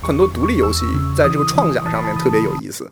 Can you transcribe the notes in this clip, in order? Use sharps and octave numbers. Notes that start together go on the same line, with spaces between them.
E2 C#6
C#6
E2
C#6
E2 E6
C#3
E3 D#6
E3
E3 A5
B5
A5
E3 D#6